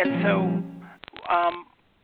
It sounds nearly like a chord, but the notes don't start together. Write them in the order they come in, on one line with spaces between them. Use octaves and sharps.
C#4 A#2 F3 G3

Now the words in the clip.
And so, um,